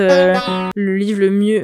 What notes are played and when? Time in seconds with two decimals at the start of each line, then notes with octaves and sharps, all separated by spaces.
0.09 C#4
0.34 B3
0.47 F#3